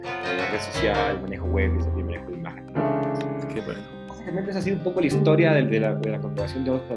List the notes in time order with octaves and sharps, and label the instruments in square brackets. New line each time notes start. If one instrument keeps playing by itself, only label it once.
[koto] F#3 B3 F4
C#4 F4 C5 D#5
C3 B3 F#4 E5 A5
F#3 G#3
D#3 C#4 E4 E5
C#3 A#3 C#4 C5 D5 A#5
[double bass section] E2
[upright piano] C#3 E3 G#3 A3 C#4 D4
[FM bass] D3 [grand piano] G#3 G4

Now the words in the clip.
eh, red social, manejo web y manejo de imagen de la corporación. Qué bueno. Básicamente esa ha sido un poco la historia de, la, de la, Corporación de la